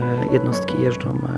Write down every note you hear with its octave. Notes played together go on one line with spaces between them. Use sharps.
G#1 B4
G#1 A4
C#5
D#3 B4
F#2 C#5
G#1 B4
B4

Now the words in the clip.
jednostki jeżdżą